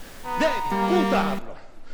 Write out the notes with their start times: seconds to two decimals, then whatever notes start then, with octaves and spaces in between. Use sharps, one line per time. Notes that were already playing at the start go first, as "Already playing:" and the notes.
0.25 B3 A#5
0.71 G3 A#3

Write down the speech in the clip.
devi puntarlo,